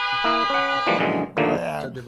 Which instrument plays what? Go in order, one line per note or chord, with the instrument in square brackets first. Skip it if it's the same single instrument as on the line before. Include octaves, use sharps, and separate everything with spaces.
[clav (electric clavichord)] A#3 E4 A#4
C#4 F#5
E3 F3 G3 G#3 A#3
A#1 F#2 D3 E3 G#3
D#2 A#2 D3 A3 A#3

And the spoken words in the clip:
Para allá,